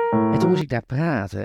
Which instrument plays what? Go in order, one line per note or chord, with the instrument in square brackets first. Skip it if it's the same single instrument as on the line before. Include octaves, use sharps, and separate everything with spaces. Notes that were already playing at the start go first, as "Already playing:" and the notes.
Already playing: [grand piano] A#4
A2
F#3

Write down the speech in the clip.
En toen moest ik daar praten.